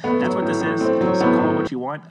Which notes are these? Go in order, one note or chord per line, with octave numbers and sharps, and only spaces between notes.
A3 B3
F#3
A2
A2
A3 C4
F#3
A2 B3
A2